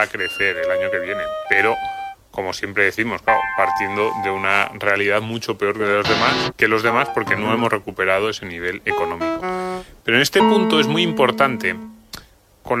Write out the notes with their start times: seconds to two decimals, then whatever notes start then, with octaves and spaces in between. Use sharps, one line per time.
0.20 F6
0.54 C#5
1.08 D#5
1.47 G5
3.28 G5 A5 C6
5.80 G#3
6.05 F2 D3 E3 F5 F6
6.28 C3 F#4
6.84 F4 A#4 G#5 C#6 D#6
7.08 G5
7.27 A1 C6
7.44 B2 A3 B3
7.58 D#6
8.90 G#4
9.20 E4
9.42 F#3
10.39 A3 A#5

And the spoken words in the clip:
a crecer el año que viene, pero como siempre decimos, partiendo de una realidad mucho peor que de los demás, que los demás, porque no hemos recuperado ese nivel económico. Pero en este punto es muy importante con